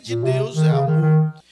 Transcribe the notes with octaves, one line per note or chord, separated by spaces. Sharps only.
A#2
C3
D#3
C#3
D#3
D#3